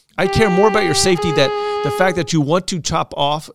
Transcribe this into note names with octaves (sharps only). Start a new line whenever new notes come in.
G4
G#4